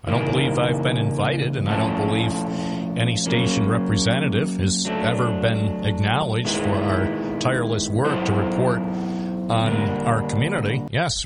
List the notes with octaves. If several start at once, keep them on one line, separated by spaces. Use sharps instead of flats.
C#3 E3 G3 A#3 D#4
F3 A3 C#4 E4 A4
F#3 A#3 C#4
F#3 A3 D4
D#3 G#3 B3 E4
F#3 B3 E4 A4 C5
D3 G3 A#3 D4